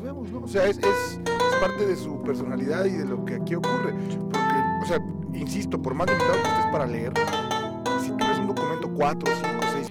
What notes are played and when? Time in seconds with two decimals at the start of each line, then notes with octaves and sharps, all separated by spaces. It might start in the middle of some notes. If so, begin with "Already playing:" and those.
Already playing: F2 C3
0.12 F3
0.36 A#2
0.59 D4
0.83 A#3 B4
1.06 F3
1.26 A#2 A#4
1.40 B4
1.52 G3 C5
1.76 B2
2.00 D#4
2.23 B3
2.47 G3
2.70 B2
2.93 G3
3.17 E3
3.40 E3
3.63 B3 B4
3.88 G3
4.10 E3
4.34 C3 A4
4.58 F2
4.81 G#3
5.04 D#3
5.28 C3
5.52 F2
5.75 D#3
5.98 G#2
6.08 C5
6.20 B3 B4
6.33 A#4
6.44 G#3 A4
6.69 D#3
6.92 G#2
7.16 G#3 A#4
7.27 G#4
7.33 A4
7.39 B2
7.51 A4
7.62 E4
7.85 C4 B4
8.09 G#3
8.21 A4
8.33 B2
8.56 A#3 B4
8.80 F3
9.03 G#4
9.26 D#4 A#4
9.44 A4
9.50 A#3
9.62 A4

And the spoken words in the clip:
vemos, ¿no? O sea, es, es, es parte de su personalidad y de lo que aquí ocurre. Porque, o sea, insisto, por más limitado que estés para leer, si tú lees un documento cuatro, cinco, seis